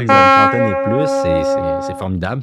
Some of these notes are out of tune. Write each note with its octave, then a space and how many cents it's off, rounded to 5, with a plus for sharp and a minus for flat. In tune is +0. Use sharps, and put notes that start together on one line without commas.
C#4 -45
C#4 -25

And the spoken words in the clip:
une trentaine et plus, c'est formidable.